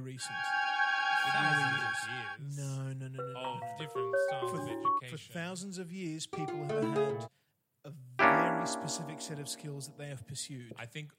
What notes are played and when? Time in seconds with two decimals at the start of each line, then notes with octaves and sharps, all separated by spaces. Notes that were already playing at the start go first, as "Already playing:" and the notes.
0.22 G5 G#5 C#6 F6 G6 G#6
3.18 B4
3.45 A#5
3.62 F5
3.80 A#4
3.95 G4
4.13 C#5
4.28 G5
4.42 F#4
4.58 D4
4.70 E4
4.85 C#6
6.33 G4
6.48 F4
6.69 A3
6.82 E4
6.96 G#4
7.09 A#2
8.19 A#3 C#4 D4 E4 G4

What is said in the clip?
recent. It thousands really of is. years No, no, no, no, no, of no, no. different styles For, of education. for thousands of years, people have had a very specific set of skills that they have pursued. I think